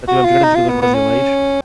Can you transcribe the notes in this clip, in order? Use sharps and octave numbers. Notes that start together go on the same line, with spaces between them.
F#4
F4
D#4
F4
B3
B3
C#4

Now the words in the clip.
Já tivemos grandes jogadores brasileiros.